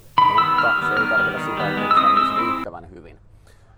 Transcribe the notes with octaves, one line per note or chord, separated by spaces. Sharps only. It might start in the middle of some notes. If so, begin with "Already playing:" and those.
D#3 B5
G3 B3 E6
D#3 F6
G3 B3
D#3 F6
G3 B3
D#3
G3 B3
G#3
E6
C4 E4 D#6
G#3 E6
C4 E4